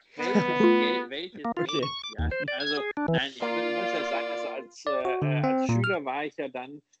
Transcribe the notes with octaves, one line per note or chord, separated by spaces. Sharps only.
B3
A3 F4
A#3
F4
D6
C#6
D6
D#2
C5
D5
G#6
G#4
D4
E3
A#3 F4 D5
D5
F#4
D3
C4
A#2
F6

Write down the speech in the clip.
Welches Geld, welches okay. Geld? Ja, also nein, ich muss, ich muss ja sagen, also als, äh, als Schüler war ich ja dann,